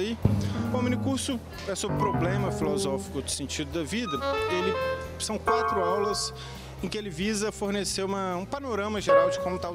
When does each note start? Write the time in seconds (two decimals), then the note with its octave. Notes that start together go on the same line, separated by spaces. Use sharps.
0.24 G2
0.55 G#2 A#3
1.89 G1
2.00 B5
2.14 C2
2.46 G#3
2.61 G3
4.06 D#6
4.21 C#4
4.33 A4
4.48 D#4
4.61 A4
4.74 C5
5.47 A4 F5 C6 C#6 D#6 G6
9.09 C#5